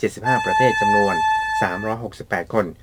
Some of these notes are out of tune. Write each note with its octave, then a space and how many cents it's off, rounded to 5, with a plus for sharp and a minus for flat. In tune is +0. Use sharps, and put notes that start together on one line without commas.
A5 -20